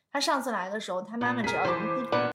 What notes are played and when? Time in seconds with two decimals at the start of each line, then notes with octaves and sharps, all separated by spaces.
1.21 A#2 A5
1.44 G#4 A#4 B6
1.65 E3 C5 A5 D6
2.12 A#2 B3 D4 A#4 B4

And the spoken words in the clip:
他上次来的时候，他妈妈只要一步